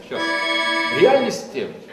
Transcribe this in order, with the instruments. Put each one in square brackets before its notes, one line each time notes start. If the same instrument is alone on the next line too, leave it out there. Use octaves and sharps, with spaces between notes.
[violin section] E4 D5 G#6 C#7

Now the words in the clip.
Сейчас реальности,